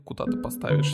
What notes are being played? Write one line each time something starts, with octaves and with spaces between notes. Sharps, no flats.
G#3 B3
D3 B4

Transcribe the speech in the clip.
куда ты поставишь